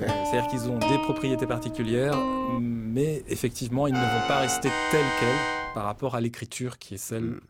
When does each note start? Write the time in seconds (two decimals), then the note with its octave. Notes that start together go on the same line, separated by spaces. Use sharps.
0.09 D4
0.81 D#4
2.12 C4
3.92 A#2 C#3 F3 F#5
4.65 D#4 B4 F#5 G5 C6